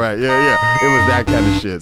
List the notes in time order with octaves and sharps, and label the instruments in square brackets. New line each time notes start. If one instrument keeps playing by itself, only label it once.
[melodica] D#5 A#5
[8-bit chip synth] C7 C#7
F#2
A1 G2 D4